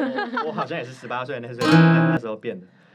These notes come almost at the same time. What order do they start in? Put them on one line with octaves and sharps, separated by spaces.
C4 D#4 C#4 E3